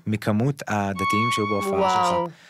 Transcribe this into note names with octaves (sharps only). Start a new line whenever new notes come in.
C#6
A#4 B5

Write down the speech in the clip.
מכמות הדתיים שהיו בהופעה שלך. וואו.